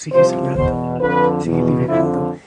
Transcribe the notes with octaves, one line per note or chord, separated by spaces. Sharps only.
C2 C3 F3 C5
E2 B2 C5
F2 D3 F3 B4
E2 B2
F2 D3 F3 E4